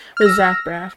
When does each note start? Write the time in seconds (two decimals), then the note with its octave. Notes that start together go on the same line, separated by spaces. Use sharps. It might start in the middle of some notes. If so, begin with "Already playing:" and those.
0.17 F6
0.21 A#6
0.26 E6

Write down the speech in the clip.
With Zach Braff.